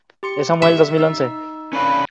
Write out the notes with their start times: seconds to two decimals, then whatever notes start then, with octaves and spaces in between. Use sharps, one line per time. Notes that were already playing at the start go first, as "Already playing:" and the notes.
0.23 G4 C6 C#7
0.62 E5
0.98 D#4 E6
1.73 C#4 D4 B4 F5